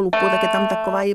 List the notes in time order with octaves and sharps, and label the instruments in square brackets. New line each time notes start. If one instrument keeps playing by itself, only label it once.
[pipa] A3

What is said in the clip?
lupu, tak je tam takový